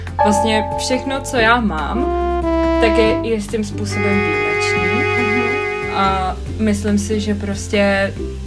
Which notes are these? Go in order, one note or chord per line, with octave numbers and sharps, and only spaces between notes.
D5 G#5 A5
F4
E4
F#4 G#4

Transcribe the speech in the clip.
vlastně všechno, co já mám, tak je jistým způsobem výjimečný Mhm. a myslím si, že prostě